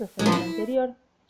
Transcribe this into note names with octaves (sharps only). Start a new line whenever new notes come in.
G#3
F3
E4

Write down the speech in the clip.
la semana anterior.